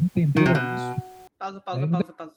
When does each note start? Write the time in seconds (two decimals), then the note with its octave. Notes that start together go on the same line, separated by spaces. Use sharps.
0.37 D#3
0.46 C3
0.55 B2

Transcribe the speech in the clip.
entenderam isso. Pausa, pausa, É, pausa, pausa.